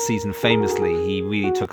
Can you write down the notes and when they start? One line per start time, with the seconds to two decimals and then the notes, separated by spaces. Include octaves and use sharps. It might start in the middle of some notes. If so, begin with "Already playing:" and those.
Already playing: A#4
0.43 G#4
0.50 A#4
0.60 F#4
0.71 G#4
0.81 G#4
1.43 F#4